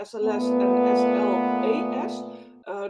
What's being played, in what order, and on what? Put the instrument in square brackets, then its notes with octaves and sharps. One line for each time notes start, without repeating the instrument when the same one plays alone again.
[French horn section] A#2 A3 B3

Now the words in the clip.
SLS en SLES. Uh,